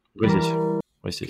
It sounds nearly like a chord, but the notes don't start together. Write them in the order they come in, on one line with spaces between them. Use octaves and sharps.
G3 E3 A#4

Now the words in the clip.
Richtig, richtig.